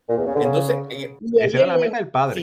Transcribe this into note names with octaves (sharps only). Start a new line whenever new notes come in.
A#2
E2
C#3
D3
C#3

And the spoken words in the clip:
Entonces, esa era la meta del padre.